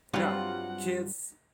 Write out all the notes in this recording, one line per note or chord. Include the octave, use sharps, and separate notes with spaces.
G2 F#3 G3 C4 F4 F#5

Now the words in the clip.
No, kids,